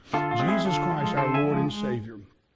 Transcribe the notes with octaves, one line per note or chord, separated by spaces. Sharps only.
D3 F4 A4
F4
G#3 C4
E4 G#4
D3 F4 A4
F3 G#3
D3 A4 C5
E5 G#5
F3 G#3
G#3